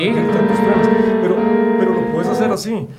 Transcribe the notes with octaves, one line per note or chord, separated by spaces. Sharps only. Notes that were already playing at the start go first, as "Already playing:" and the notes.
G#3 A#3
G3 A3
A#3
A3
G#3
G3 A3
G#3 A#3
A3 B3